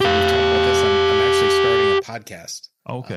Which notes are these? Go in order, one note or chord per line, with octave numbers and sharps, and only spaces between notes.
G4 F5